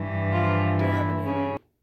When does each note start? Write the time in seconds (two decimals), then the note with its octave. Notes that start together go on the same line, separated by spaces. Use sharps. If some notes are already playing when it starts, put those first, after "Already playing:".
Already playing: G2 E3
0.32 F3 F4
0.79 E3 E4
1.25 C#3 C#4